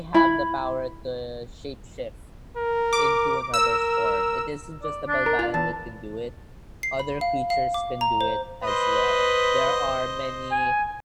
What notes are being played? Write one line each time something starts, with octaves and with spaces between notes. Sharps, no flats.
E4 B5
A#4
D6
A#4 E6
D5
D4
A#4
F4
E2 A5
C7
B5
F5
F5
D6
A#5
C5
B4 C5 D#5
G#5